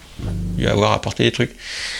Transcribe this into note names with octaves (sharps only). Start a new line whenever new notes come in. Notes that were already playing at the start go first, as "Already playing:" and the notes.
G1 F3